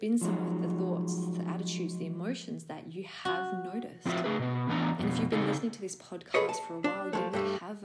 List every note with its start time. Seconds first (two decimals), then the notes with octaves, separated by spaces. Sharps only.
0.21 F3 F#3 G#3 D#4
3.25 F#4
4.06 F3 C4 F4 F#4 E5
4.24 A3 G#4 B4
4.39 B2 B3
4.69 A2 E3 B3 D4 A5 A#5
4.99 F2 B2
5.32 C#3 C4 D#4 G#4 A4
6.34 G#4 A4 B4 C#5 D#5
6.49 A5
6.84 D4
7.13 F3 G#3 A3
7.33 G2 G3 A3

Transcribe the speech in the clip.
been some of the thoughts, the attitudes, the emotions that you have noticed? And if you've been listening to this podcast for a while, you would have